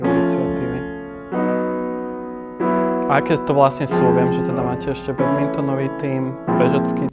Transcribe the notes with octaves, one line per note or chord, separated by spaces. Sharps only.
F3 A3 C#4 F4
F#3 B3 D#4
F#3 B3 E4
C#3 F3 G#3 C4
E3 A3 C#4 E4
A#2 F3 G#3 C4 E4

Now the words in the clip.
iniciatívy? A aké to vlastne sú? Viem, že teda máte ešte badmintonový tím, bežecký